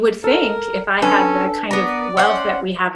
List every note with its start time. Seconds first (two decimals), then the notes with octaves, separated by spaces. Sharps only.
0.24 A4 A#4
1.02 C#4 D4 A4 B4 G#5
1.71 B3 A#4 D5
2.17 C#4 C5 F#5